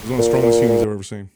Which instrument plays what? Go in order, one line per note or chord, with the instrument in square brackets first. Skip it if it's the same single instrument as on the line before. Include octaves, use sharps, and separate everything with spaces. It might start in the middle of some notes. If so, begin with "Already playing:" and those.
[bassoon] A#2
A#2
A#2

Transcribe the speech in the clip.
He's one of the strongest humans I've ever seen.